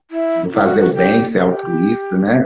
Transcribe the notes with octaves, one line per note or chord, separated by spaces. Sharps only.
E4
E4
F#4
F#4
G4
G4